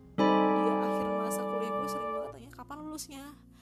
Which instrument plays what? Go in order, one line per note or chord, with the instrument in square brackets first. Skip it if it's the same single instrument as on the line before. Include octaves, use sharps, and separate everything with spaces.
[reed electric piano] G3 [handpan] C4 D#4 C5 [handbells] A4 G#5 B5 [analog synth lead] D5